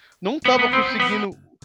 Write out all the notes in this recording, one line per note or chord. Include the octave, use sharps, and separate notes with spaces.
B3
B3
C4
B3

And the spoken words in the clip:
não estava conseguindo